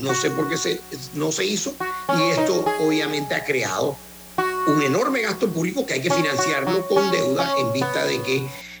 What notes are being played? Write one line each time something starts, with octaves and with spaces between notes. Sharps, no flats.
F#4
F#4
C#4
D#4
G#4
F#4
C#4
F#4
F#3
C#4
C#4
B3